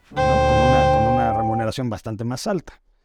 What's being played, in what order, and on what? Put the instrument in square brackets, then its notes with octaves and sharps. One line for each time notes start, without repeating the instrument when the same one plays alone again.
[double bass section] D2 A#2 D3 [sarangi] C5 [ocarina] G5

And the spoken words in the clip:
¿no? Con una, con una remuneración bastante más alta.